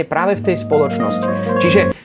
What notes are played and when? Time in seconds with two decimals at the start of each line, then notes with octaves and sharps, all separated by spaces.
0.17 A#3
0.35 G#2
0.44 D#5
0.54 G#2
0.72 F#3 F5
0.91 A#3
1.00 D#5
1.09 G#2
1.23 C5
1.28 F#3 C#5
1.46 A#3 C5
1.56 C#5
1.65 F#2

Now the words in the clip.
práve v tej spoločnosti. Čiže,